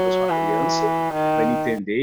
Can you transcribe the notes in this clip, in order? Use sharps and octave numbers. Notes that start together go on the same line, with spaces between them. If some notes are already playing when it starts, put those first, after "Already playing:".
Already playing: F#3
E3
D#3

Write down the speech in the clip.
fosse uma criança, para ele entender